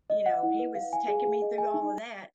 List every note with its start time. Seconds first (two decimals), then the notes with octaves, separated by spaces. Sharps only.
0.10 D#5
0.26 F#5
0.43 E4
0.59 B4
0.75 F5
0.93 G#5
1.08 G#4
1.25 G#4
1.42 D#5
1.58 G#5
1.74 D#4